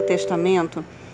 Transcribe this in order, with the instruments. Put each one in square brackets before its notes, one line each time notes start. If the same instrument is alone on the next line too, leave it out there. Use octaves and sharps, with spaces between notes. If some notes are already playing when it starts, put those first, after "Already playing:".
Already playing: [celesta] G4 B4 D5